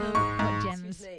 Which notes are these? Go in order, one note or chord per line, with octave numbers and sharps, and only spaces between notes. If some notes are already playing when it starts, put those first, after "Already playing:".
Already playing: G#3
G#2 C#6
G#2